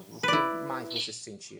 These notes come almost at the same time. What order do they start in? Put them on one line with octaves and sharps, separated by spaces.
B4 D5 E4